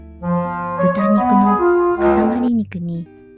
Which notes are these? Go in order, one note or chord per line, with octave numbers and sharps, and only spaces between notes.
F3
C#5
D#5
B3
G#4
F4
C#2
F2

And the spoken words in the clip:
豚肉の塊肉に